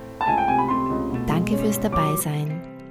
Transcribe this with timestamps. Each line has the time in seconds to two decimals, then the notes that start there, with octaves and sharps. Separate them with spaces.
0.21 A5
0.27 C#2 G#5
0.38 G5
0.48 C3 G#5
0.58 B5
0.68 C3 C6
0.90 C#2
1.10 B2
1.30 G#3
1.52 C#4
1.72 C#4
1.92 F#3 D6